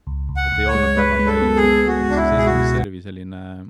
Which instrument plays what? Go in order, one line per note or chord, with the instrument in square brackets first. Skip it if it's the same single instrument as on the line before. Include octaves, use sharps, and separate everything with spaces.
[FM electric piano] C#2
C#2
[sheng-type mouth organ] F#5
[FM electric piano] C#2
[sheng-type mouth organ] C#5
[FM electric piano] G#3
[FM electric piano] G#3 [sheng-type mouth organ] B4
[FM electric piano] G#3
[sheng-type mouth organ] A4
[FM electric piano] B3
[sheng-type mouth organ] G#4
[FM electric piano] B3
[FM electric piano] G#3 [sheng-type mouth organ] F#4
[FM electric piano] C#2 [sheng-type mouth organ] D4
[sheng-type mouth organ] E4
[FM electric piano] B2
[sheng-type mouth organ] G#4
F#4
[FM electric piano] B2